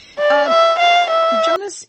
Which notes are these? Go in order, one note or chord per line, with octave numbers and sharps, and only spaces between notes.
D5
E5
F5
E5